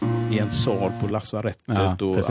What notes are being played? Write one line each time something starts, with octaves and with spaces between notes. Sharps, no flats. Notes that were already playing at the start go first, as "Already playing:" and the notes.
A#2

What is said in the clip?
I en sal på lasarettet ja, och precis.